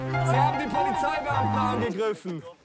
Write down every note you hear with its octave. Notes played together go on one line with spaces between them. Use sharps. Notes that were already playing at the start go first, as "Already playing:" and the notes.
Already playing: C3
F5 G#5
G5 A#5
F5 G#5
G5 A#5
G5 A#5
F5 G#5
A#2
G#2 G5 A#5
A#5 D6